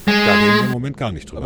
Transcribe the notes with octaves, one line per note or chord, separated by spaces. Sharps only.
G#3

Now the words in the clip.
Da reden wir im Moment gar nicht drüber.